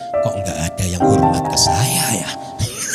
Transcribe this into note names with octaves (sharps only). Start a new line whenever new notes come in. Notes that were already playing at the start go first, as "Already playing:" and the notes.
Already playing: F5
D5 E5
C3 D#3 G3 C4 F5 G5
G5 A5
G#5 A#5
G5 A5